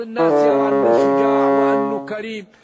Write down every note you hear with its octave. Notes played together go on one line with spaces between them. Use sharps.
E3
D3
C#3
C#3
A#2
C#3